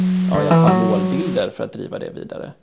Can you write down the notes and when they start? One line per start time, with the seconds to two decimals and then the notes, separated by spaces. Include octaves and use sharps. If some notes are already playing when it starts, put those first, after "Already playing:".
Already playing: F#3
0.34 D3
0.51 E3
0.67 F#3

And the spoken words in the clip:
ja, i alla fall målbilder för att driva det vidare?